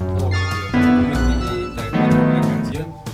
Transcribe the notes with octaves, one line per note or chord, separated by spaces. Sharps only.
F#2
C#6 D#6 F6 A6 C7
F2 D3 B3 E4
A#1 F#6
E6
D#3 F3 F#3 A3 B3 D#4